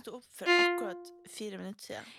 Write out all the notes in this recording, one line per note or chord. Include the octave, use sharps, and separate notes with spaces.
F4